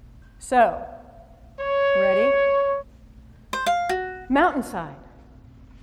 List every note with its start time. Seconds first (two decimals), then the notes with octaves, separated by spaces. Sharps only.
1.60 C#5
3.53 C5
3.66 F5
3.89 F#4